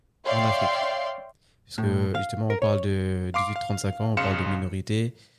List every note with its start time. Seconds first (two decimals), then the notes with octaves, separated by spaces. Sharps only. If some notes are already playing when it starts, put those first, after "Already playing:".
0.24 C#5 D5 E5 F5 G5 C6
1.78 A2
2.15 F5
2.50 A#4
2.62 C#5
3.34 F5 C6 D6 C7
3.56 F5
4.17 B1 C#3 F5 C6 C#7 E7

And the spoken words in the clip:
en Afrique. Puisque justement, on parle de 18-35 ans, on parle de minorité.